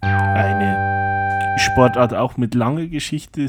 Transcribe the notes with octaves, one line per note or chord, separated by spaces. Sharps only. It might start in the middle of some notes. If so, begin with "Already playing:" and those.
G2 G5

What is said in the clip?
eine Sportart auch mit langer Geschichte.